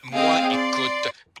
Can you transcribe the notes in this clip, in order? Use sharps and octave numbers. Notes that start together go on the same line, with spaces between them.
C4 G#4 D#5 F5 G5
D5 C6